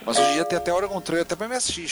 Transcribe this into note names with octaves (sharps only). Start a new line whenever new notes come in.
F4 G#4 D5 F5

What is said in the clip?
Mas hoje em dia tem até Oregon Trail até pra MSX.